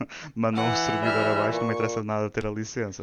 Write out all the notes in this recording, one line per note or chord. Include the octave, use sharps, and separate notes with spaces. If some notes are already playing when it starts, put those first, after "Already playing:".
E3 F#5
G3 E5 F6
A#2 C#6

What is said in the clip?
mandam o servidor abaixo, não me interessa nada ter a licença.